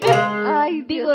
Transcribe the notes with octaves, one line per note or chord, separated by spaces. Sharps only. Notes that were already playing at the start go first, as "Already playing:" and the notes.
G3
C#3
G#3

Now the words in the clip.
Ay, digo